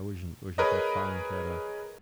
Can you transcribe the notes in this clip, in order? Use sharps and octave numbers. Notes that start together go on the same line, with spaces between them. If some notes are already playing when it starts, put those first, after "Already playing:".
G#4 A#4 B4 C#5 D#5